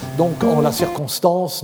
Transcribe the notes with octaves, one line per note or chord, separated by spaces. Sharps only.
C3
A#3
F4